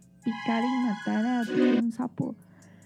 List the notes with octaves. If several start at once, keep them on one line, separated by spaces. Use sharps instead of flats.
G#5 B5 C6
F#6 G#6
B3 D4 D#4 F#4 C5